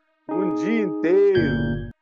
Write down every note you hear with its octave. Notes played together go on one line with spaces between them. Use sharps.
D#4 G#4
G1 A#2 C#3 G6 G#6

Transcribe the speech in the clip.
um dia inteiro